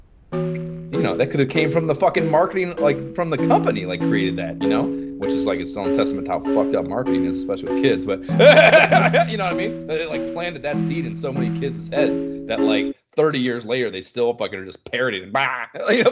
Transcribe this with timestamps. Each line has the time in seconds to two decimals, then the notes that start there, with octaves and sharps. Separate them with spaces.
0.32 E3 B3 F#4 C#5
0.93 B3 E4 G#4 B4
1.54 B3 E4 G#4 B4
2.16 G#3 E4 B4
2.77 G#3 E4 B4
3.38 E3 C#4 E4 B4
4.00 E3 C#4 E4 B4
4.61 C#4 G#4 B4
5.22 C#4 G#4 B4
5.84 C#4 G#4 C#5
6.45 C#4 G#4 C#5
7.06 C#4 F#4 B4
7.67 C#4 F#4 B4
8.29 E3 G#3 B3
8.90 E3 G#3 B3
9.51 B3 E4 C#5
10.12 B3 E4 C#5
10.73 E3 G#3 E4
11.35 E3 G#3 E4
11.96 C#4 E4 G#4 C#5
12.58 C#4 E4 G#4 C#5